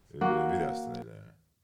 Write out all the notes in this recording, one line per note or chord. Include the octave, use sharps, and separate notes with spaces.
A#3 F#4